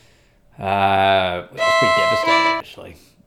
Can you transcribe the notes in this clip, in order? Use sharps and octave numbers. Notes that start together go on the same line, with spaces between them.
E5 C6
E4 D5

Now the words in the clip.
Uh, I was pretty devastated, actually.